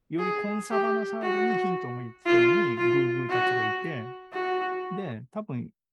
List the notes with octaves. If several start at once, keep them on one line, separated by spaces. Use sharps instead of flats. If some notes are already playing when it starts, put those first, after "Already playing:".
G#4
G4
F#4
F4
F4
F#4
F#4